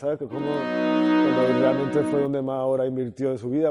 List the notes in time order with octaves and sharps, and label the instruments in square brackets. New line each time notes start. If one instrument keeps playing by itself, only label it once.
[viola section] F#3 B3 D#4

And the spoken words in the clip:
¿sabes? Que es como cuando realmente fue donde más horas invirtió de su vida.